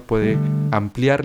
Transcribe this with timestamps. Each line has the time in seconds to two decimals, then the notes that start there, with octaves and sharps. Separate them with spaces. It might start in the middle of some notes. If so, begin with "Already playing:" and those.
0.22 G3
0.26 A3
0.30 D#3
0.34 D3